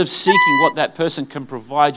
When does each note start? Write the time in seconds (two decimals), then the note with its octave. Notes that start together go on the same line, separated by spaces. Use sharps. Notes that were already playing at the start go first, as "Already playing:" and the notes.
0.27 A5
0.34 B5